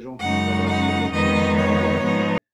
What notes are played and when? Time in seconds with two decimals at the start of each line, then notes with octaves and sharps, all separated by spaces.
0.21 F#2 C#3 G#3 D#4 F#5
0.67 F#5
1.13 F2 D#3 G#3 B3 D#4 D#5
1.58 C#5
2.03 G#2 F3 B3 D#4